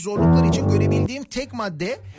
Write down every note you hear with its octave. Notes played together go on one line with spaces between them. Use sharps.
E2
G1